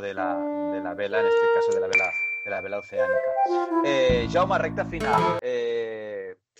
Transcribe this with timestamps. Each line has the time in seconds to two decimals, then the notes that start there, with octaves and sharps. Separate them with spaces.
0.19 D4
1.13 A#4
1.95 D7
2.96 C5
3.15 E5
3.36 G5
3.47 F4
3.70 E4
4.09 A1
5.00 A3
5.13 E3 F3 A5 B5 E6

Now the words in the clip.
de la, de la vela, en este caso de la vela, de la vela oceánica. Eh, Jaume, recta final. eh,